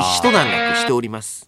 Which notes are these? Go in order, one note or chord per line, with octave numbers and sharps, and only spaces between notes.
C#4
B3
A#3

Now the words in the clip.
一段落しております。